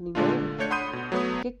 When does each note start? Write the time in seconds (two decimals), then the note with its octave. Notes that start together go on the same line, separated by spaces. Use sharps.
0.15 A#2 D3 G#3 A3 D4 F4
0.33 D3
0.59 A3 D4 C#5 G6 C#7
0.70 F#5 B5 C6 D#6 G6 D#7
0.93 B2
1.12 F#3 A3 B3 B4 C#5 D#6